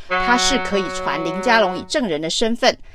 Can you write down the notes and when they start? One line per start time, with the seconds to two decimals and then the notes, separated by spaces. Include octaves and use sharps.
0.10 F#3
0.72 F#3